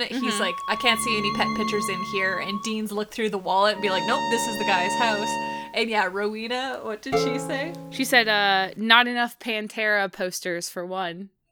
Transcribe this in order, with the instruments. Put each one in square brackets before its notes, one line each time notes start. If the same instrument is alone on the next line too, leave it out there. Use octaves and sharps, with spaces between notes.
[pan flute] C#6
[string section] D2 C7
[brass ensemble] D2 E3 C#5 A#5
[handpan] E3 C#4 C5 [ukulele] A4 F5 G5